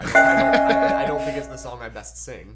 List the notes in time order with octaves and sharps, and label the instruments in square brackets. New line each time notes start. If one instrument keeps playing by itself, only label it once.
[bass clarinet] C#4 [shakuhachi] D#5 [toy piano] E5 G5 [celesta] F#6 C7